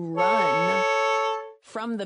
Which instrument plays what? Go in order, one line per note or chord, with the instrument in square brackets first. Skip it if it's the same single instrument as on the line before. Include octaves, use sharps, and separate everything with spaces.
[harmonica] A4 C#5